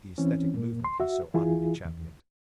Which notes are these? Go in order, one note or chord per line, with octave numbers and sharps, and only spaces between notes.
E3 C4 C#4
A#2 A#3
C6
F#4 E5
E3 E4 F4 G#4
E2